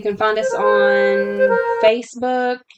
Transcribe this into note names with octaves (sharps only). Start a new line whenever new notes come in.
C5
A#4
C5
C5
A#4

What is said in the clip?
can find us on Facebook.